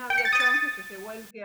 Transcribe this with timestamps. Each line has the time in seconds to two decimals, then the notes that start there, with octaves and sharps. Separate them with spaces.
0.10 G5
0.18 C#7
0.25 A6
0.33 D#6
0.40 A6